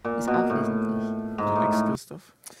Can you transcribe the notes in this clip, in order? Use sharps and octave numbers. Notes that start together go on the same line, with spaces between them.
A#2
B2
A2
G#2
A2
A2